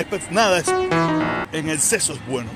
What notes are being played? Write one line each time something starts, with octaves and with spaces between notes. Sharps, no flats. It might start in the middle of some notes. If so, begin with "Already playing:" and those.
F#4
E3
D#4
A#1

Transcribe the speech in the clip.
nada es, en exceso es bueno.